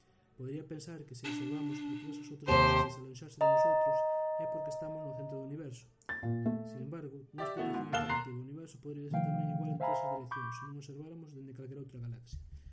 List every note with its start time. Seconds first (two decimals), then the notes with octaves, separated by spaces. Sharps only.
1.25 D4
2.48 D#2 C3 G4 C5 A5
3.41 D#5 A#5
6.09 A6
6.23 A#2
6.46 A3
7.38 G4 D5 E5
7.57 E3 A3 B3 F#4
7.74 G#2
7.92 D#2 A4 F5 F#6 E7 G7
8.09 A#5 C6 F#6 C7
9.10 C3 D#3 F3 A3 F5 G5
9.80 C5 E5 F5 G#5 A#5 B5
10.31 B5 C#6 D6 G6